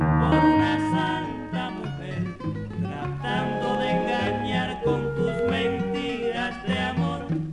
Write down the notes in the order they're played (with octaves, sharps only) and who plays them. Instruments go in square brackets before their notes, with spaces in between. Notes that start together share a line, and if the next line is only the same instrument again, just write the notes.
[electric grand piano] D#2
D#4
[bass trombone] G#2 [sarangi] G#5
[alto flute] A#4